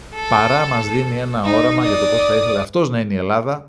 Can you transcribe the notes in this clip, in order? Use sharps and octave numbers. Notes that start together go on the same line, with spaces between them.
A4
D#4
D5 D#6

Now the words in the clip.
παρά μας δίνει ένα όραμα για το πώς θα ήθελε αυτός να είναι η Ελλάδα,